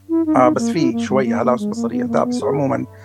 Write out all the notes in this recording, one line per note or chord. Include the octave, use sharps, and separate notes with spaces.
E4
D#4
C#4
D#4
G#3
A#3
E4
A#3
G#3
A#3
A#3
G#3
A#3
B3
A#3
B3
G#4